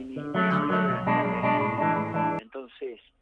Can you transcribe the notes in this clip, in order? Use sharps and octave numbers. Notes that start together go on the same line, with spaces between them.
D3
F#3 A3
D3
F#3 A3
B1
B2 G#3 D4
B1
B2 G#3 D4
A2
E3 G#3 D4
A2
E3 G#3 D4